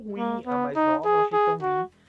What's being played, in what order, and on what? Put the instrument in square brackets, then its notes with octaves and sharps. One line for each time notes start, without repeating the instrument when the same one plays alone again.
[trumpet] A#3
B3
D#4
G#4
G#4
F#4